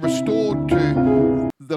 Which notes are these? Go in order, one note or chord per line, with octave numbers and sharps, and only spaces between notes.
C3 E4
E3
D2
D2 F4
C3 F4
G#4
E3